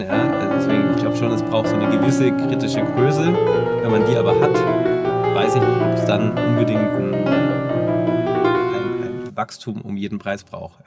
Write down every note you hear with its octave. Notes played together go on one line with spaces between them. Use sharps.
C#4
A2 E3 D4
D4
C3 F3 C#4
D4
A#2 F3
A2 E3
A2 F3 D4
C#4
B2 C#4
C3 D#3
D#4
A2 E3 D4
G4
A#2 F3
G#4
A4
B4
B2 A#4
A#4
A#4
A#2 F3 A4
A#4
C3 A4
F3
F#4
F4
B2 E4
F#4
A#2 F3 G4
G#4
A#2 F3 G4
F#4
A#2 F3 E4
D#4
B2
D4
B2 D#4
D4
C3 F3
D#4
C#4
C3 D#3 D4
D4
A#2 F3 D#4
E4
B2 E4
G4
F#4
B2 F4
F#4
B2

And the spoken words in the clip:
Ja. Äh, deswegen, ich glaube schon, es braucht so eine gewisse kritische Größe. Wenn man die aber hat, weiß ich nicht, ob es dann unbedingt ein ein, ein Wachstum um jeden Preis braucht.